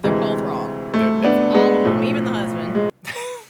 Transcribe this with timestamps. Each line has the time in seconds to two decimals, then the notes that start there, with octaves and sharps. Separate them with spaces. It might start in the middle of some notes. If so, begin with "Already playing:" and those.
0.04 D2 C3 E3 G#3
0.94 A3
1.24 B3 D4
1.54 G#3 B3
1.85 B1 A2 F3 A3
2.75 G#3